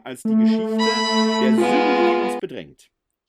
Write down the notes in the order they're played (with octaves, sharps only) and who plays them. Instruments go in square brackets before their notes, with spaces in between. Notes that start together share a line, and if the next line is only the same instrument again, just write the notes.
[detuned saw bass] A3
[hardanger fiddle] B5
[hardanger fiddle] G#3 B3 [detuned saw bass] F4